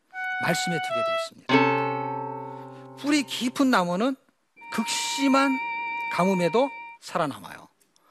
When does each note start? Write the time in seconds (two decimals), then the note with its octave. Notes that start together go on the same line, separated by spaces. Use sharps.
0.15 F#5
0.90 E5
1.49 C3 C#4 A4
4.63 A#5 D7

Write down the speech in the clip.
말씀에 두게 되어 있습니다. 뿌리 깊은 나무는 극심한 가뭄에도 살아남아요.